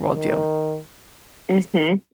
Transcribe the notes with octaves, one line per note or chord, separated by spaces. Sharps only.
D#3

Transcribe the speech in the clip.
worldview. Mhm.